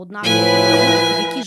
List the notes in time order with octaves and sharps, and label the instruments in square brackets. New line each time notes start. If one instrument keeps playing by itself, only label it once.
[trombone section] A2 [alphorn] F3 [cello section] E4 B4 [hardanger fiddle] G#5